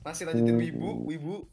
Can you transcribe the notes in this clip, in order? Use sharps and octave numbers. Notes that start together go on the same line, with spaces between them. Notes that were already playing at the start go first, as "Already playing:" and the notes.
A#2
A#1